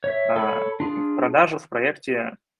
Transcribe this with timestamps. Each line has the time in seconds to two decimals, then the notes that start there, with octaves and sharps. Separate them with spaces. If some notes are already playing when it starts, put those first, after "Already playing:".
0.04 C#5 E5
0.36 A4 C#5 B5
0.80 D4 F4 G#4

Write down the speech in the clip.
А, продажи в проекте